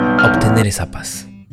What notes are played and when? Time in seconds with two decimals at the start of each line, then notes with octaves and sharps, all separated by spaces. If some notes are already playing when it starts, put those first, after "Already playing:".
Already playing: B1 G3 B3 G6
0.18 F6
0.34 E2